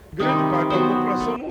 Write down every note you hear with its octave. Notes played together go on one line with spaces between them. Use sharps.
C3 D#3 G3 D#4 D#6
B5
C6
B5
F#3 B3 F#4 C5 D#6
C6
B5
C6
A3 E6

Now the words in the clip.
Grande parte da população não